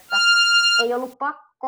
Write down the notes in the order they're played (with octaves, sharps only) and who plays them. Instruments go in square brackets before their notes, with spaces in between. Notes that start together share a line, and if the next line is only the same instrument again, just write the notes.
[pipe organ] F6